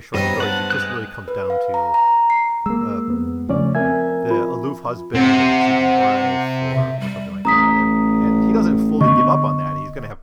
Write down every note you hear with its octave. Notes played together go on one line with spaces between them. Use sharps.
G2 F#3 G3 B3 C4 D#5
F#5 A5
G#3 D#6 F#6
B4
F5
A#5
A#5
C7
G#3 A#3 E6
F2 B3
E2 C#3 F3 A3 C#4 D5
C4 A#4 E5 G#5 G#6
F4 B5
C3 F#5
E5
G3
A1 A#5 D#6 B6
D3 B3 D#5 C#6